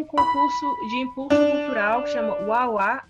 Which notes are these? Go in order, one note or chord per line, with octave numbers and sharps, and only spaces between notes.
B5
D4